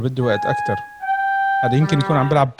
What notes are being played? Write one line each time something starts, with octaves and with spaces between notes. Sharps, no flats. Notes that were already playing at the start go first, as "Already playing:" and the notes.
G#5
G5
G3